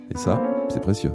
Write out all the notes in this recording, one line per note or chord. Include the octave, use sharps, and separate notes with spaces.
B3
A#3
C4
C#4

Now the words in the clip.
Et ça, c'est précieux.